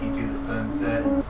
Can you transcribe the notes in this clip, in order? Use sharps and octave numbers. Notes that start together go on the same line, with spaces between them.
C#4
D4
C#4